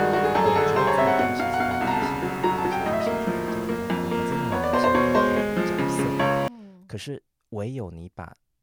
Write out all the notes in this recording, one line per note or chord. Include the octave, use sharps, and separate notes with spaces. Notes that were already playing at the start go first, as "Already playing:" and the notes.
Already playing: G2 D#3 G#3 F#4 G#4
G2 F#4
G#4
F#2 A4
G#4
D3 A4
G3 C5
C#5
C4 E5
F#5
B2 F#5
B2 F5
F#5
B2 F5
F#5
C2
A#5
A5
C#3
F#3
F#3 A#5
A5
F#3
G5
A2 D#5
E5
D#5
A#3
F3
A2
A#3
F2
A#3
A#3
B3 C#5
D5
B2 C5
C5
B2 C#5
G#3 C5
G#3
F3
C#3
C#3
C#2 C#5